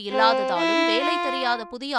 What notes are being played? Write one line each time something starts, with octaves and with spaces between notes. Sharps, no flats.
C4
E4
F4